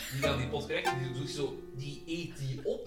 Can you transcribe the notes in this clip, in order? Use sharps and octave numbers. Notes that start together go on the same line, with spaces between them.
E2 A3 D4 D#5 C#7
F3 F4 F#4 G5 A5 A6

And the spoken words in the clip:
die dan die pot krijgt, die doet zo... Die eet die op,